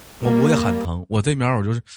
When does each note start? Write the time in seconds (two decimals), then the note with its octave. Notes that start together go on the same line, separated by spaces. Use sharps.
0.22 G3 A#3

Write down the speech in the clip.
我不会喊疼，我这边我就是